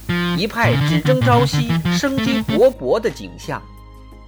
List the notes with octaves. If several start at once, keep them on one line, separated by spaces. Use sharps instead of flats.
F3
A#2
C#3
D3
E3
D3
A#2
A#2
C#3
D3
E3
F3
A3
A#3
A3
A3